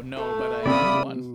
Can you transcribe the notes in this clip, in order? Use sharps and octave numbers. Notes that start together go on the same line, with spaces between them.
A3
C3 C4 D5 E5 F5 B5 D#6